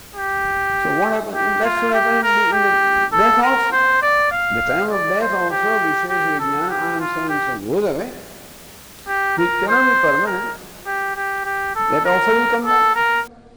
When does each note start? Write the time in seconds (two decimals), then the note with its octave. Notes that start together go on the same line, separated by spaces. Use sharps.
0.15 G4
1.34 G4
1.64 F4
1.94 G4
2.23 A#4
2.52 G4
3.12 A4
3.42 A#4
3.72 C5
4.02 D5
4.32 F5
4.91 D5
5.21 C5
5.50 G4
6.09 G4
6.40 A4
6.69 G4
6.99 F4
7.29 G4
9.07 G4
9.38 A#4
9.68 C5
10.26 A#4
10.86 G4
11.16 G4
11.45 G4
11.75 A4
12.05 A#4
12.65 A4
12.95 A#4